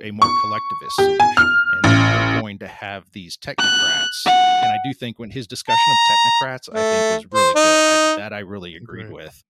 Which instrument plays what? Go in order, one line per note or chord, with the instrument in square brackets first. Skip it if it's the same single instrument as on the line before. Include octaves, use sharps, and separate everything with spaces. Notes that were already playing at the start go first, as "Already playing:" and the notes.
[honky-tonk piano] C#6
G4
G#5
F6
A1
[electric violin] F#6
F#5
[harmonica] A#5
A3
C5
D#4